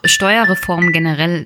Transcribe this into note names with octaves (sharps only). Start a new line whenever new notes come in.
A6
A6
B6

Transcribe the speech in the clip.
Steuerreformen generell